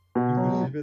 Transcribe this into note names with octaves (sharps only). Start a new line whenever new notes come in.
B2
F#3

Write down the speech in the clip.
inclusive hum.